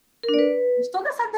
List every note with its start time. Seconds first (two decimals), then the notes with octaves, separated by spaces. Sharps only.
0.23 A#4
0.29 D4
0.34 D5
0.39 B4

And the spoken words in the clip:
de toda essa,